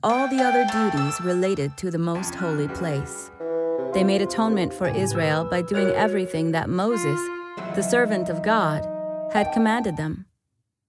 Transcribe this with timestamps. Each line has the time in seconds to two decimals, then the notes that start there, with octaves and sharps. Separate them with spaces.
0.09 G5
0.38 G5
0.68 A3
0.97 E6
2.15 F2 C#4 A5 C6
2.38 F6 F#6
2.69 G3 F#4 G#4 B4
3.40 E3
3.78 C3
3.92 F4
4.24 C3
4.46 D#2
4.85 A2 C#3 G4 G#5
5.11 B4 E6
5.74 F#4 A#4 B4 C#5
6.89 F4
7.57 E3 F#3 A3 D#4 E5
9.36 G5 A5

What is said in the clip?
all the other duties related to the most holy place. They made atonement for Israel by doing everything that Moses, the servant of God, had commanded them.